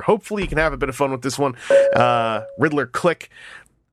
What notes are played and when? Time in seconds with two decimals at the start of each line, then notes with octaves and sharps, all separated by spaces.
1.70 C#5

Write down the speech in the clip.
Hopefully, you can have a bit of fun with this one. Uh, Riddler Click